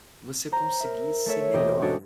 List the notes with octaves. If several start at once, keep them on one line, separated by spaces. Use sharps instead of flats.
C5 A#5
A#4 E5
A3 A4 C#5 E5
E1 G4 C5 D#5
G#3 C#4 D4 F#4 G4 A4